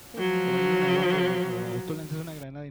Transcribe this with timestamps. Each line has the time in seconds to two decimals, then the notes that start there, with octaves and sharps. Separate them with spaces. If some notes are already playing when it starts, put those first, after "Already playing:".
0.18 F3 F#3